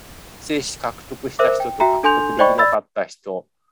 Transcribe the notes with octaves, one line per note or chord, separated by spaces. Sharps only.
A#4 C5 E5 D6
G5
F#4 E5 G5 A#5
D4 A4 G#5 C6 G6 F7
C5 D5 D#5 G5 B5 C#6
D5 B5 E6 A6